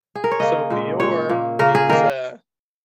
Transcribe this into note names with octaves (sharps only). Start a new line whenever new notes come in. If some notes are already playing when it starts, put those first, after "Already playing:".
G#4
A#4
C#5
C#3 A#3 D#5
A#2 G#3
A#2 G#3 C#5
A#2 A#3
C#3 A#3 A#4
G#4
D#3 A#3 A#4